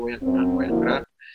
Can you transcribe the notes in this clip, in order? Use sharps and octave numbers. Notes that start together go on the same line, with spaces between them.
F#2 C4
D3 F3 A#3 E4 F#4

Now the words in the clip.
voy a lograr, lo voy a lograr.